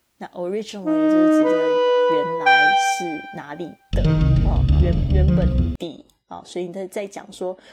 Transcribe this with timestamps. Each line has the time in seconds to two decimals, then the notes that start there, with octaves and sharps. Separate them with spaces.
0.85 D#4
1.44 B4
2.47 G5
3.93 F#1
4.04 D#3
4.21 C2
4.36 F#1
4.56 C2
4.68 D2
4.80 F2
4.93 E1
5.10 D2
5.28 F3
5.42 B1
5.58 E2